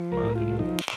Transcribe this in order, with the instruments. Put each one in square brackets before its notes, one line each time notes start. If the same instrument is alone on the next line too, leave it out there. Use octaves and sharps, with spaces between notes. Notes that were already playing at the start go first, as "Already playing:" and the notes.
Already playing: [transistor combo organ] F3
A#4
A2
F4
F3 D#4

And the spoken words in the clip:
まあでも、